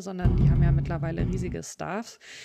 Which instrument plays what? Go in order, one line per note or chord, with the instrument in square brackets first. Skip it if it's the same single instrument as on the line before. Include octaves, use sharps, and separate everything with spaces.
[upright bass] B2
C#3
C#3
B2